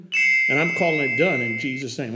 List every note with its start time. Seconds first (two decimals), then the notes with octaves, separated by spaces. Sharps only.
0.12 C7 C#7 E7 F#7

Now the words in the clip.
And I'm calling it done in Jesus' name.